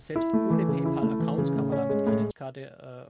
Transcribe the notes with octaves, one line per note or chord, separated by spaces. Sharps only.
E4
A3
E3
C#3
E4
A3
E3
C#3
A2
C#4
G#3
A2